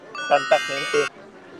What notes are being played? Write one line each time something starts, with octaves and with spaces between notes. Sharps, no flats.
D6 F#6
D#6 E6 F#6 A#6
G6 A#6 C7 D#7 F7 F#7
C#7 D#7 F#7
C#6 F6 C7 E7 F7